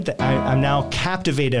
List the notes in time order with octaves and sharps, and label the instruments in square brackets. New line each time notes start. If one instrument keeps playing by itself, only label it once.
[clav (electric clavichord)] E2 E4 [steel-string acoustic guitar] G#3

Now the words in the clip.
That I, I'm now captivated.